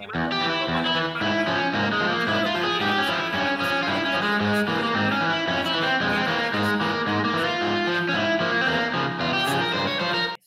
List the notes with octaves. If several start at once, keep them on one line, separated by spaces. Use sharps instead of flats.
E2
G4
E3
E4
E2
E4
E3
G#2 E4
F3 C#4
G#2 A#3
G#3
F3
A#3
G#2 E4
F4
F3
G#4
G#2 G4
C#4
F3 E4
G2 C#4
F3 C#4
F4
G2 E4
C#4
F3
G#3
G#2 G#3
E3 A#3
A#3
G#2 C4
C#4
E3
E4
F2 C#4
E4
E3
C4
F2 G#3
C4
E3 A#3
G#2 G#3
E3 A#3
G#2 G#3
A#3
E3
F4
G#2
F3
C#4
G#2 E4
F3 A#3
C4
E2 A#3
C#3 F3
E2 F4
G4
C#3 F3 G#4
A#4
G2 C5
C#5
F3 C5
A#4